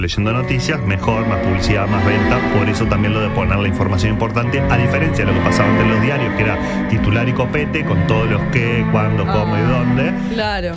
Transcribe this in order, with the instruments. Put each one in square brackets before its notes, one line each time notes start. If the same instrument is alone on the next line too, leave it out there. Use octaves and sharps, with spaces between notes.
[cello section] F2 D3 F#3
A#2 F#3 A#3 C#4
A2 F#3 B3 E4 G4
C3 E3 A3 C#4
B2 G#3 C4
F#2 C#3 F#3 A#3 C#4
A#2 F3 A3 C4 D#4
D3 G3 B3 D#4
E2 B2 G#3 C4
C#3 E3 G#3 C4 F4
A2 E3 A3
E3 G3 B3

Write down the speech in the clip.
leyendo noticias, mejor, más publicidad, más venta. Por eso también lo de poner la información importante, a diferencia de lo que pasaba antes en los diarios, que era titular y copete, con todos los qué, cuándo, cómo y Ah, dónde. claro.